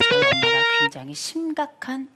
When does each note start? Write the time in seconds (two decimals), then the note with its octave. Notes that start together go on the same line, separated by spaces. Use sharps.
0.01 A#4
0.12 B4
0.22 C#5
0.33 F5
0.43 A#4